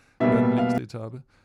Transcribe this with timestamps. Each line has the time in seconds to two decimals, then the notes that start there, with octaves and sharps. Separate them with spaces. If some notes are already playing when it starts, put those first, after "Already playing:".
0.20 B2 G3 A#3 E5
0.58 F5